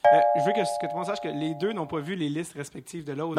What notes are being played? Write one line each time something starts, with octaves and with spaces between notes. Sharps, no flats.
D5 F5 G#5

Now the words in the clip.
euh, je veux que, que tout le monde sache que les deux n'ont pas vu les listes respectives de l'autre.